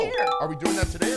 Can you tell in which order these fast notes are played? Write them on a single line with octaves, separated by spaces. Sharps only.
B4 G#5 G5 E6 D6